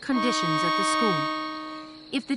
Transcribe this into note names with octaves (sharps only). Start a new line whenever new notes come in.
D#4 C#6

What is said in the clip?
conditions at the school. If the